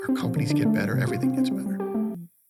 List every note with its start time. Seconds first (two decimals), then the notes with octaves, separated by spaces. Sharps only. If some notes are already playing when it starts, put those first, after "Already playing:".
Already playing: G4
0.09 C4
0.23 F3
0.36 D3
0.50 D4
0.65 A3
0.80 G3
0.93 C3
1.08 F4
1.23 C4
1.37 C4
1.51 G3
1.66 G3
1.80 G4
1.95 A3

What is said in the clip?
Our companies get better. Everything gets better.